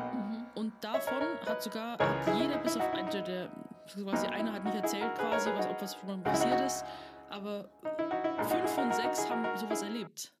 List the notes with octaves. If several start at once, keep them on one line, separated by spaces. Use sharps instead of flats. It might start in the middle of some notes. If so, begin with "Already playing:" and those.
Already playing: B1 B2 A#3 D#5 F#5
C#5 E5
A#4 C#5
A#4 C#5
B4 D#5
C#2 C#3 E3 G#3 A#4 C#5
E4 G#4
E4
D#4
E4
D#4 F#4
E4
D#4
B1 B2 F#3 A#3 D#4
E4
D#4 F#4
E4 G#4
F#4 A#4
G#4 B4
A#4 C#5
G#4 B4
D#4 F#4
C#2 C#3 G#3 F#4
E4
D#4 F#4
D#4 F#4
D#4
E4
D#4 F#4
E4
A#1 A#2 G#3 D#4
D#4 F#4
E4 G#4
F#4 A#4
F#4 A#4
D#4 F#4
E4 G#4
F#4 A#4
F#4 A#4
E4 G#4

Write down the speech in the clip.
Mhm. Und davon hat sogar, hat jeder bis auf eine, der, quasi einer hat nicht erzählt quasi, was, ob was schon mal passiert ist, aber fünf von sechs haben sowas erlebt.